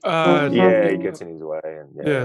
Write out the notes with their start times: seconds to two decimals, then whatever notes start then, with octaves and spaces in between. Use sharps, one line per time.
0.25 F3 C#4
0.48 F3
0.59 F#3
0.70 E4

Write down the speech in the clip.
Uh, Yeah, he gets in his way, and yeah, yeah.